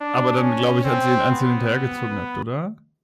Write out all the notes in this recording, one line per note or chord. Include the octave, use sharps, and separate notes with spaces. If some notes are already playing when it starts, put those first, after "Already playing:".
Already playing: D4
C#4
C4
B3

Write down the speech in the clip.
Aber dann, glaube ich, hat sie ihn einzeln hinterhergezogen habt, oder?